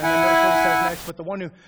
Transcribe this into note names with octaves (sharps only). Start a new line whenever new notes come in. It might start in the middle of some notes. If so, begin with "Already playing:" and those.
E4 F#5 G#5